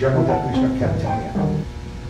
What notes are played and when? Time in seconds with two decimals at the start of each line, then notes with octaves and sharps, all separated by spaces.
0.14 D#3 E3 E4
0.29 F#5 A5
0.54 C4
0.80 G2 A#2 D3 E3
1.06 G5
1.35 D3 D#3 F#3 G3